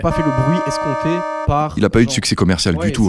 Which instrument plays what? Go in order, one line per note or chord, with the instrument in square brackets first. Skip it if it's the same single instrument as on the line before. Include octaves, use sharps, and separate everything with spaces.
[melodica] D#4 D5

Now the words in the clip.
pas fait le bruit escompté par. Il a pas eu de succès commercial Ouais, du tout.